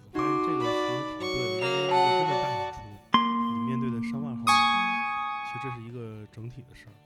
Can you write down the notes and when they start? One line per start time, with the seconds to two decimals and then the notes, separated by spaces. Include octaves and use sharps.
0.15 D#4 F#4 C6 D6
0.60 D5 B5
1.21 F#3 C#6
1.61 A#3 F7
1.91 F#5 A5
2.25 F#4 D5
3.14 A#3 C6
4.47 G#5 C#6 D#6